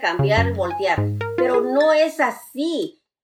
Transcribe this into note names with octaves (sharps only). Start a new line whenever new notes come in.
C#3
F#2
G#5
G#2
A#4
F4
G#4
A6